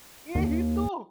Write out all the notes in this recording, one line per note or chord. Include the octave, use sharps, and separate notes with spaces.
D#2